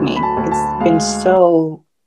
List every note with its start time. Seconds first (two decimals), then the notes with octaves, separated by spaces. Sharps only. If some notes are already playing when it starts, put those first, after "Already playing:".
Already playing: D2 D3 F#3
0.16 B5
0.23 A5
0.37 D2
0.52 A5
0.80 G#3 F5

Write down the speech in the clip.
me. It's been so